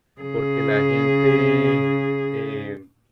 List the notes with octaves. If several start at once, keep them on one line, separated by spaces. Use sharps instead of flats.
C#3 G#4